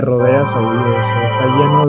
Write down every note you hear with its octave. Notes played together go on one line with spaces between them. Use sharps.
A2 G3 C4 G5
B5
G2 F3 C4 B5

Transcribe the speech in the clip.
rodeas ahí, o sea, está lleno